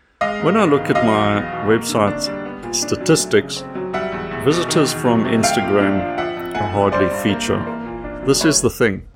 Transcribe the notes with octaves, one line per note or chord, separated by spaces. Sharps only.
G#3 D#5 F5
G#2
B3
D#3
F#3 D#5 F5
E2
B3
B2
A#3
D3
D4
G3
B3
A#2
D4
F#3
A3
C#3
C4
F#3
G3 E5 F#5
E2
E2
B2
D#3
E2
F#3
C3
A3 F5 G5
A#2
D4
F3
F3 E5 F#5
F2
A3 F#5 G#5
C3
G3 C5 D5
G2
A#3
E3
A#3
A#2
D4
F#3
A3 B4 C#5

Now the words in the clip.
When I look at my website statistics, visitors from Instagram are hardly feature. This is the thing.